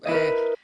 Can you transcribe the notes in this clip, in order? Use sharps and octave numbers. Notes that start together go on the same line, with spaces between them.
E4 A#4 B4 D#5